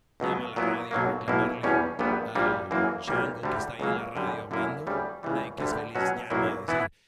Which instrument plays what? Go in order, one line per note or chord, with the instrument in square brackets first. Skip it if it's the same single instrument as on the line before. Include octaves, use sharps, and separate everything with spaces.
[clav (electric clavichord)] C#2 B2 F#3 B3
A#2 F#3 B3 E4
B1 B2 F#3 A#3
B1 B2 A#3 E4
E2 B2 G3 C#4
A#1 A#2 G3 B3
A#1 A#2 G3 A#3
F#2 E3 A#3
B1 A#2 G3 A#3
D2 D3 G3
C#2 C#3 F#3 A#3
F#2 D3 G3
F#2 D3 A#3 E4
D2 C#3 G3
C#2 C#3 E3 G3
D2 D3 G3
B2 F#3 C#4 F#4
B1 A#2 F#3 A#3 E4
E3 B3 E4